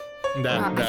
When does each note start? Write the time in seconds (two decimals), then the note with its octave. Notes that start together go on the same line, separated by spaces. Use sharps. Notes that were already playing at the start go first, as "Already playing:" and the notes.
Already playing: D5
0.24 C#5
0.49 D3 F#3 A#3 D#4 C5